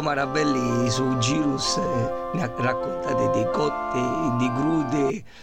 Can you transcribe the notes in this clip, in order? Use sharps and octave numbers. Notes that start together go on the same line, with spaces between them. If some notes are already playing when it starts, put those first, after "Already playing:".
Already playing: A3 C4 G4
D5
C5
D5
C5
D5
C5
D5
C4 F4 C5
G5
F5
D5
C5
A4
C5
D5
A3 D4 F4 F5
F5
G5
G5
F5